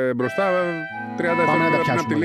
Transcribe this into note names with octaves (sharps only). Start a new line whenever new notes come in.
E5 G5
A2 B3 G#5
A4 B5